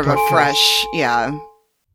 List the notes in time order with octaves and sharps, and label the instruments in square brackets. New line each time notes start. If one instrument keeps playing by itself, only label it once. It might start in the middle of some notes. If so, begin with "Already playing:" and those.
[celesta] A4 G#5 C6 D7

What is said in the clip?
of a fresh, yeah.